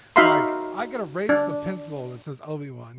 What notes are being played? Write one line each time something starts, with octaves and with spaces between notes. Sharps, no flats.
D#4 F#4 E5 F5 B5 C6
D4